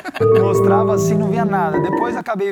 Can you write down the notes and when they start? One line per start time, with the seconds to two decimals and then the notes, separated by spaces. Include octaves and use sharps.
0.20 A2 A4
0.32 G4
0.43 F4
0.55 G3 G4
0.97 E3
1.36 G3
1.74 D4 F4
1.93 E4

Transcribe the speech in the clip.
mostrava assim, não via nada. Depois acabei